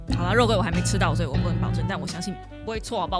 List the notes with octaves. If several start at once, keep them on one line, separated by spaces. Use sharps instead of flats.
A#1 G#2 C4
A#1 G#2
A#1 G#2 F#3